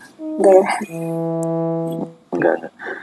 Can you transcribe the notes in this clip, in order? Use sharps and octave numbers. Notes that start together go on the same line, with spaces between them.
D#4
E3